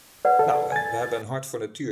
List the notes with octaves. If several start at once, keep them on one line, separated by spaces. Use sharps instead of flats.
B4 D5 F#5
A4
G#5 A6